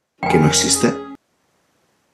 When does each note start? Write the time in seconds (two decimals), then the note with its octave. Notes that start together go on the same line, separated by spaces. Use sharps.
0.23 F1 C#4 A#4 G5 G#5 B6
0.73 G#4